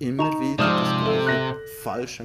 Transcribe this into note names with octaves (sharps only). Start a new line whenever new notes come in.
D#4 A5 A#5 C#6
G#2 C3 F3 D5 D#6 F6
A4
F#6 A#6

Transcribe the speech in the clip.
immer wieder das gleiche Falsche